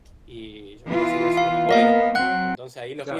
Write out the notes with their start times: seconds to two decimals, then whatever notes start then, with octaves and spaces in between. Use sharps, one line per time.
0.87 E3 B3 F4
1.37 F5
1.69 A#3 B3 A#4 D#5 F5
2.15 F#3 C4 F#5 F#6